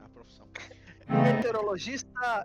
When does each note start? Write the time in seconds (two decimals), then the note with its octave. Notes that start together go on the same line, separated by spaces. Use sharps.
1.08 C#3 E3 A3 B3 C4 D#4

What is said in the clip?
A profissão. Meteorologista.